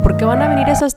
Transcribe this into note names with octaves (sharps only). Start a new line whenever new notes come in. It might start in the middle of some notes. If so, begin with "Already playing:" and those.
Already playing: G2 D#3 F#3 A3 D#5
E5
F#5
G5
G#5